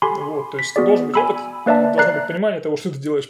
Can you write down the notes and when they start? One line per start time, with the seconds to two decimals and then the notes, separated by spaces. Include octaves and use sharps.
0.02 G4 A4 G#5 B5 C6
0.59 B6
0.76 B3 F#4 G#4 D5
1.14 G#5 B5 E6
1.66 A#3 B4 D5 E5 A5
1.98 D5 A#5 F#6 C7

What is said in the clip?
Вот, то есть должен быть опыт и должно быть понимание того, что ты делаешь.